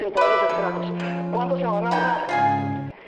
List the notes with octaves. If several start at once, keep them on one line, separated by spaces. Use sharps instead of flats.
B4 E5 B5 D6
F3 A4
C#3
E3 D#4 G5
G#2 C#3 F4 G#4 G#5